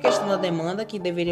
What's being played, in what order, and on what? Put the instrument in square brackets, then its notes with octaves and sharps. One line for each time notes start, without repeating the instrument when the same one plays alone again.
[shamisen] D#4 G#4 D5